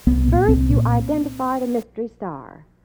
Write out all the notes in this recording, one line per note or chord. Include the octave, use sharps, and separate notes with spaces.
C2 B3
A#2
C2 C4
A#2